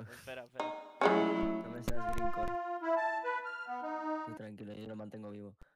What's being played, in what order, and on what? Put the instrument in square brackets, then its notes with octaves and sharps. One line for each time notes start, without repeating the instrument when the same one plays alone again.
[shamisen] D#4
[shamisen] F3 G#3 C#4 [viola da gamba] F#3 A3 E4
[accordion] F4
E4
A5
B4
F6
B3
D#4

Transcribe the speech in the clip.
Espera, espera. No me seas greencore. Tú tranquilo, yo lo mantengo vivo.